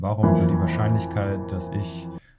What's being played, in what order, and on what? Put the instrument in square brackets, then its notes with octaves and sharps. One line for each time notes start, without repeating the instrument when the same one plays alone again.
[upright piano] F2 E3 A#3 E4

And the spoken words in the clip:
Warum wird die Wahrscheinlichkeit, dass ich